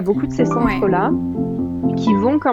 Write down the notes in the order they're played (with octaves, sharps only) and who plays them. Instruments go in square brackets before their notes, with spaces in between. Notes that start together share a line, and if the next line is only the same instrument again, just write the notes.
[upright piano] C3
E3 G3 D4
D6
C3 C6
E3 G3 D4
F2
C3 F3 A3
F2
C3 F3 A3
G2 B5